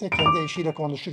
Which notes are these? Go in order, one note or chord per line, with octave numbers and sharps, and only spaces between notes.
D7
F7
D6